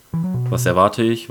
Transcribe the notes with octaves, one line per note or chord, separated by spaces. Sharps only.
E3
F#3
B2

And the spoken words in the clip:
Was erwarte ich?